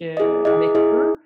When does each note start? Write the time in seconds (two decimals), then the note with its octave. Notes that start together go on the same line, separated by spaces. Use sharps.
0.17 E4 G#4 D#5
0.45 E4 G#4 D#5
0.75 E4 G#4 D#5